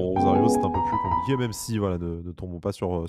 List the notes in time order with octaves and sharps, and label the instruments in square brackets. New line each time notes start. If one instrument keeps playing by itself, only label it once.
[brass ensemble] C#2 C#3 G#3 B3 [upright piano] G5
[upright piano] G#5
G#5
A#5
B5
A#5
B5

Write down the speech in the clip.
Pour Rosario, c'est un peu plus compliqué, même si voilà, ne, ne tombons pas sur,